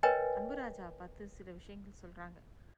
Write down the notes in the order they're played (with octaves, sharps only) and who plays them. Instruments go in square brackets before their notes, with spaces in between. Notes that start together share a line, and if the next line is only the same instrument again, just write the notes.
[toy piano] A#4 B4 C#5 D#5 G5 G#5